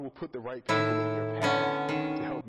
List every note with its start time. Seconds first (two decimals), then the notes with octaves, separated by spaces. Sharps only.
0.69 A2 D#3 E4
1.42 D3 B3 C#4
1.89 D#3